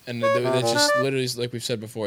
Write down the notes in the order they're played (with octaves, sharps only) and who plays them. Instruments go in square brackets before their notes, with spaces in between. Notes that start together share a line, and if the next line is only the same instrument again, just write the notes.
[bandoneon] C#5
C3
A#2
D4
D5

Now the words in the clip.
And th- that's just literally like we've said before.